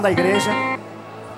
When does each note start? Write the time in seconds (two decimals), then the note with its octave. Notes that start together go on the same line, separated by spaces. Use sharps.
0.18 C4
0.35 A#4
0.51 C4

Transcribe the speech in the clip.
da igreja,